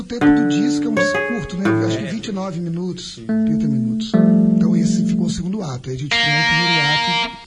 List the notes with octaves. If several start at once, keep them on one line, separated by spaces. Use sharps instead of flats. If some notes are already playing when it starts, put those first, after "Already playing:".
D3
C#5
G#4
A2
A3
F3 G3 A3
A#3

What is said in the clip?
o tempo do disco, que é um disco curto, né? Acho É. que 29 minutos, Sim. 30 minutos. Então esse ficou o segundo ato. Aí a gente criou um primeiro ato,